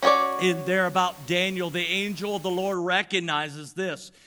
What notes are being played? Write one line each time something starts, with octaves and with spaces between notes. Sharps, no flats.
C#4 F#4 G#4 C#5 D5